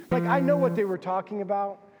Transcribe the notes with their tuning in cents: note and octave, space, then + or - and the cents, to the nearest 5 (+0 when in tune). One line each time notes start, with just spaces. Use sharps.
F3 -30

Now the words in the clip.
Like I know what they were talking about.